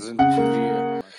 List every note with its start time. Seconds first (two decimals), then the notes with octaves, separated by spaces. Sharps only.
0.19 C#3 F#5
0.38 A#3